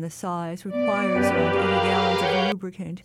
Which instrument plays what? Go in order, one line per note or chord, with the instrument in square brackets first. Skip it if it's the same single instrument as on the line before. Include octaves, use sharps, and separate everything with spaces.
[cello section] B3 D5
[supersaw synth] F#2 G4 B4
[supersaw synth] G4 B4 F5 [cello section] G#4 A#4
[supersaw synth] C#5 F#5 G6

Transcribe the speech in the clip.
the size, requires around 80 gallons of lubricant